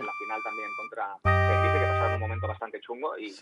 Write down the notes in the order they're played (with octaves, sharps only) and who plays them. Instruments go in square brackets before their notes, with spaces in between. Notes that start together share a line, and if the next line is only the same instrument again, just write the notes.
[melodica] D6
[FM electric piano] F#2 D#6 A#6 [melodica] G4 D#5 D6